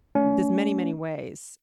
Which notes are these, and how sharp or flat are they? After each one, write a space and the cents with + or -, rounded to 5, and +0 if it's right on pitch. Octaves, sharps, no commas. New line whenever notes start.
A3 +0 C#4 +35